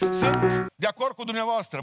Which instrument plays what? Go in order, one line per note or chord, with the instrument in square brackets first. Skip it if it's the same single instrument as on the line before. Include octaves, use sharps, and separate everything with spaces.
[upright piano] F#3
B1
F#3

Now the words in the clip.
Sunt de acord cu dumneavoastră.